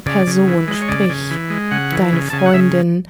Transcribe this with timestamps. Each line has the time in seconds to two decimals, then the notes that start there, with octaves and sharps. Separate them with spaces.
0.06 C#3 D5
0.27 C#3
0.47 E3
0.68 G#3
0.82 C#5
0.88 C#3 D5
1.09 C#3
1.31 E3
1.50 G#3
1.71 C#3 F#5
1.92 E3
2.13 C#3
2.30 C#3 A5
2.39 G#5
2.46 F#5
2.54 C#3 E5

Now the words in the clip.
Person, sprich deine Freundin,